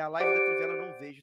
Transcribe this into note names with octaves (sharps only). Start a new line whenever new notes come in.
G4 C5 D5 F#5 D6 D7